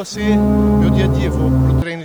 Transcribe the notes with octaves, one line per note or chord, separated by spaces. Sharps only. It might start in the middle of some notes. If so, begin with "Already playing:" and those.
D2 C3 G#3